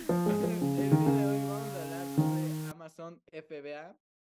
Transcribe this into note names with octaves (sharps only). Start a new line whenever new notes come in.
F3
G#3
F3
C#3
C#3
D#3
C#3
D#3